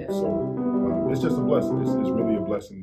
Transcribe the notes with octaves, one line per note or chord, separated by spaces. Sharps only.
G3
E4
C3
B3
G3
E4
C3
B3
G3
E4
C3
C4
F#3
E4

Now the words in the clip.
yeah. Know? So um, it's just a blessing. It's it's really a blessing